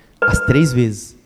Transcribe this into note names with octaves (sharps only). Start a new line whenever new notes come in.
B4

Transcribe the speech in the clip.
as três vezes